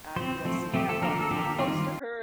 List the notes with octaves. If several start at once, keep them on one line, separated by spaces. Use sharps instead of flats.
F3 C4 C5
F3 A3 C4
F3 A3 C4 G4
A4
D3 F3 A#3 A#4
A4
D3 F3 A#3 G4
D#3 G3 C4 F4